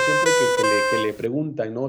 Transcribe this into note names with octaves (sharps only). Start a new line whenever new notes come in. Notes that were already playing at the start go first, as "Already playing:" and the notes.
Already playing: C5
B4
B4
C5